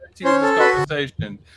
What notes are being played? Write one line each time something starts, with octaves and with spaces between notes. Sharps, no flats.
C#4 C5
A4
F#4 B4